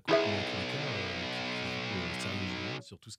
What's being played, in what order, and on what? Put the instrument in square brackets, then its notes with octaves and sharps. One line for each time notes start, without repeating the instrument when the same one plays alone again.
[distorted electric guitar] B1 [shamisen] E4 G#4 E5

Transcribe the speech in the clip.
coupe, mais en tous les cas euh, qui, qui joue euh, sérieusement sur tout ce